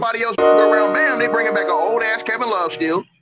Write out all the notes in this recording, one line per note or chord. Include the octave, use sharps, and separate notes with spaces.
D4 F#4 A#4 D#5 C6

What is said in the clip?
nobody else around Bam. They bringing back an old ass Kevin Love still,